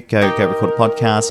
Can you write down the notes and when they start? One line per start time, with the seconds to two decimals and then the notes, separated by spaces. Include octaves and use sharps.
0.21 D#4 G4 A#4 D#5 G5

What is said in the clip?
Go go record a podcast.